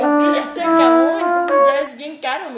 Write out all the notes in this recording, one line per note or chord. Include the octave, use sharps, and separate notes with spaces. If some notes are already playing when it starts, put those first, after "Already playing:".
Already playing: D4
E4
F4
C#5